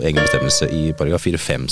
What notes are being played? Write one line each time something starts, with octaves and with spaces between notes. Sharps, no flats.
A#4 C#5 D5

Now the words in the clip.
egen bestemmelse i paragraf 4-5